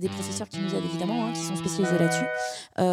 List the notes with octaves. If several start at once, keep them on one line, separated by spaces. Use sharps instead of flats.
G2
E3
B4 D#5 F#5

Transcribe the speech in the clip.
des professeurs qui nous aident évidemment, hein, qui sont spécialisés là-dessus.